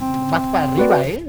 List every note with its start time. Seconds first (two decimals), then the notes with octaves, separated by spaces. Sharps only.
0.01 C4
0.77 F#4 B4 D5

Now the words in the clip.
vas para arriba, ¿eh?